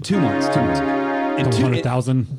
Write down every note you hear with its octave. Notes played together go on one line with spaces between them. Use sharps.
C#3 C#4 D#4 F4
G4